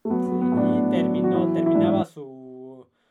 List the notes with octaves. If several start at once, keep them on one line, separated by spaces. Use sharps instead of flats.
A3
F#3 B3
F#3 B3
B3
A2
D4
A2
F#3
F#3
F#4
E3 E4
E3
E4
G#2 D4
E4